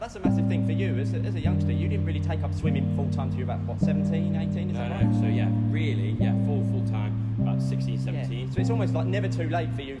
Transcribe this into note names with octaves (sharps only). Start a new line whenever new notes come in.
A2 G3 C4
F#2 D#3 G3 D4
G2 D#3 G3 A#3
G2 D#3 G3
A2 G3 A#3 D4
A2 G3 C4
C3 G3 C4
A#2 F#3 C4